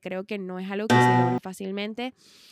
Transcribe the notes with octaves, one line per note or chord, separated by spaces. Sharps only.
B2